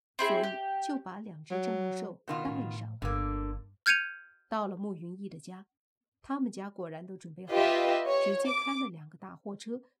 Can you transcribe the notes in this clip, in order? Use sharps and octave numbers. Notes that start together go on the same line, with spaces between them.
C4 E4 G#4
G4
F#3
B2 D#3 F4
A2
G1 D3 A#3
F6 G6 G#6 C#7 D#7 F7
F4 G4 B4 D#5 E5
C#5
D6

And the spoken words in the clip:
所以就把两只镇墓兽带上了。到了慕云逸的家，他们家果然都准备好了，直接开了两个大货车，